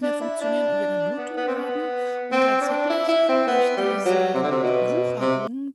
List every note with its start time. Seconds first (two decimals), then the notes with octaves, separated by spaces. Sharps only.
0.03 D4
0.21 E4
0.41 D4
1.17 B3
1.37 B3
1.48 C4
1.55 B3
2.32 C4
2.61 D4
2.90 E4
3.09 E4
3.29 C4
3.48 B3
3.77 G3
4.06 F#3
4.34 C3
4.43 D3
4.51 C3
4.63 B2
5.20 C3